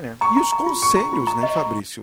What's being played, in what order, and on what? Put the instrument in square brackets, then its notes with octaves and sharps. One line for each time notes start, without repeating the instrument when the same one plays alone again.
[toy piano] A#5 [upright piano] C#6
[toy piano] A#5
A#5
F4
[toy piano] F4 [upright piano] C#6
[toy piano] A#5
F4
A#5
D#5
A#5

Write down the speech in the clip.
né? E os conselhos, né, Fabrício?